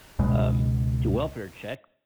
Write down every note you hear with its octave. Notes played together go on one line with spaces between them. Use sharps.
C#2 B2 G#3